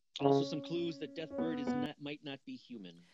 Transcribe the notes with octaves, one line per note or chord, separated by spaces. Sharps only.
C#3 C#4
C#4
B3
B3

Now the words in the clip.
Also, some clues that Deathbird is not might not be human.